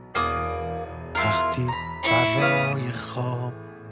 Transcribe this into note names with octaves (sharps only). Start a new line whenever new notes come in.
A#3 D#6
E4 F4 A#4
A#5 B5
E4 C#6
B4 F5 D#6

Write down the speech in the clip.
تختی برای خواب